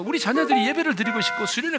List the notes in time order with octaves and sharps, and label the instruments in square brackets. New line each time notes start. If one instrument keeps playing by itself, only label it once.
[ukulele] A#4
F#4 A#4 D5
G#4 G5
[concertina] B4 F5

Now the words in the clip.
우리 자녀들이 예배를 드리고 싶고 수련회